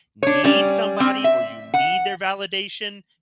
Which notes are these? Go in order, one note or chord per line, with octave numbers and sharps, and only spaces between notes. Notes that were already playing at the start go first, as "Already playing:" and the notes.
D4 C#5
G3 C#4 D5
C4
E5
F#5